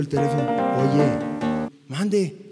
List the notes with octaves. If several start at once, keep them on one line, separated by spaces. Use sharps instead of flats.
D#2 A#3
D4
A#3
G3 C4
G3
D#2 D4
D#2
D#2